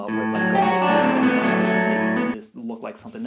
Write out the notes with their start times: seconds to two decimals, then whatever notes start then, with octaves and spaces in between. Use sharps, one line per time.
0.08 A2
0.35 F#3
0.55 G4
0.62 F#3 F#4
0.82 D4
0.88 A2
1.02 C4
1.16 A2
1.23 B3
1.42 F#3 A3
1.61 A3
1.68 F#3
1.95 A2
2.16 B3